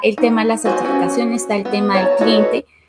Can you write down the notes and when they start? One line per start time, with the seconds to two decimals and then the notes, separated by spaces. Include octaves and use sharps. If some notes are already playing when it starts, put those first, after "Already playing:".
0.18 D#4
0.65 B3 F#4 C5 G#5
0.85 C#4 F#4
1.65 B3
1.95 C#5 A5 A#5
2.21 F#4 A4 B4 C#5 D#5